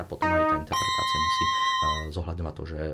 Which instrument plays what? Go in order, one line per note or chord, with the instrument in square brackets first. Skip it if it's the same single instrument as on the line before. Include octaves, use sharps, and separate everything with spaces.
[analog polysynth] D#4
[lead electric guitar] C6 [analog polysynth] A#6 B6